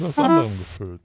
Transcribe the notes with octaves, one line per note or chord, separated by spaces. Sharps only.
D4
C4
E4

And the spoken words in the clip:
was anderem gefüllt,